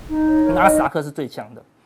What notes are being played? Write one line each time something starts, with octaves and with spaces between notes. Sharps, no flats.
D#4
C#5
A#4 C#5
D#4 D#5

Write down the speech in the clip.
纳斯达克是最强的。